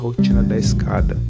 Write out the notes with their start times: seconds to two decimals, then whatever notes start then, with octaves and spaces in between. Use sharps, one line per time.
0.18 C3 G3
0.41 D2
0.64 F3
0.86 D2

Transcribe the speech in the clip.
rotina da escada,